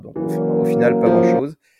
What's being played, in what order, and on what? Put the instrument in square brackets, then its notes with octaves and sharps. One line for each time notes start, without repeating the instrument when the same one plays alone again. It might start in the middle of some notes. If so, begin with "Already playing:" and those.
[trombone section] C#3 F#3 A#3 [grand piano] E3
[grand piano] F3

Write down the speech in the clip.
Donc au, final, pas grand-chose.